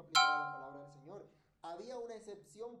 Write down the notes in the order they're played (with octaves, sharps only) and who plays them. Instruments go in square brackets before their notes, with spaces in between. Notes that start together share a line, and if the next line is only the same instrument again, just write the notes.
[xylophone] F#5 G5 C6 E6 F6